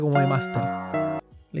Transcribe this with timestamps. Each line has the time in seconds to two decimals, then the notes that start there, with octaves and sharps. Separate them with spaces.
0.15 F#3 F5
0.55 F#2
0.93 D#3 E5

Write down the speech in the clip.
como de máster. Le